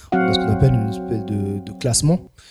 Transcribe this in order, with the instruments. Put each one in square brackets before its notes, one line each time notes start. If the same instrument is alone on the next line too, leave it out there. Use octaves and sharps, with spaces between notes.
[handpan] F#3 C4 F#4 F5 F#5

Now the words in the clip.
on a ce qu'on appelle une espèce de, classement.